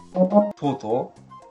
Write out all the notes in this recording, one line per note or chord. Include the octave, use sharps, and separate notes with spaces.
F#3
G#3